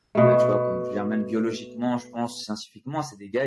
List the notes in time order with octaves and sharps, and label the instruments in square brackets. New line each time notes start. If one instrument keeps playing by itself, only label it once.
[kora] B2 A3